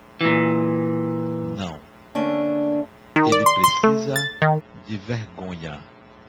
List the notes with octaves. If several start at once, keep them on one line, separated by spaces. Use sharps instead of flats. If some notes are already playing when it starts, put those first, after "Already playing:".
A#2 E3
D3 A3 A#3 C#4 D4
D#3
D5
C6
C6
A3
A6
D#3